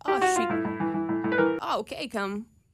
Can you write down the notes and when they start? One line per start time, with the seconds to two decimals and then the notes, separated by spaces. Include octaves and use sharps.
0.08 G4
0.22 F#4
0.36 F4
0.49 A2 E4
0.65 A2
0.80 E3
0.94 E3
1.09 A2
1.24 A2
1.32 B4
1.38 E3 A#4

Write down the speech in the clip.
Ah, je suis. Ah, OK, comme.